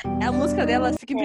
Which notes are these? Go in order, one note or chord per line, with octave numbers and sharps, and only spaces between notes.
E2 B2 G3 B3 G4 G5
D4 D5
D#4 D#5